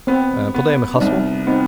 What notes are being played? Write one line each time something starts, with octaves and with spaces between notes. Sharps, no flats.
B3 C4
B3
D4
C2 C4 D#4
B3 C4 D#4